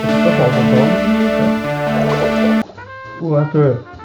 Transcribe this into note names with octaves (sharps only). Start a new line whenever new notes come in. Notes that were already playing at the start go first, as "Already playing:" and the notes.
Already playing: A3
D4
D3
A3
D4
A3
D4
D4
D3
A3
D4
A3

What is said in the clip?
É tipo São Paulo. São Paulo você não vê o céu. O ator